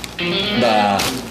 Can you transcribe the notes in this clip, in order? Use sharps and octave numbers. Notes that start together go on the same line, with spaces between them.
F3
G3
G#3
B3